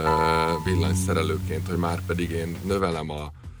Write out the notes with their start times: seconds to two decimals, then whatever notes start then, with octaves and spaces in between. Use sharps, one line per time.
0.06 A5 B5
0.66 F#2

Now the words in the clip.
villanyszerelőként, hogy már pedig én növelem a